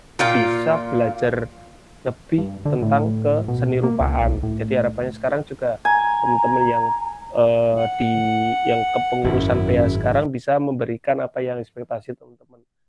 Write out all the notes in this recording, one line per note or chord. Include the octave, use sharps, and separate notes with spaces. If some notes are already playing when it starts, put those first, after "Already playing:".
A#2 F4 G5
G2
D3
A2
B2
A#3
C#2
B1
A2
G#5 A#5
F#5
G#1 F#2 E4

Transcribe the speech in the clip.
bisa belajar lebih tentang ke seni rupaan. Jadi harapannya sekarang juga teman-teman yang uh, di yang kepengurusan PH sekarang bisa memberikan apa yang ekspektasi teman-teman